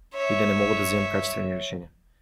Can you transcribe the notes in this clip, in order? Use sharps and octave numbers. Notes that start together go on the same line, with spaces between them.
C#5 E5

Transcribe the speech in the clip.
И да не мога да вземам качествени решения.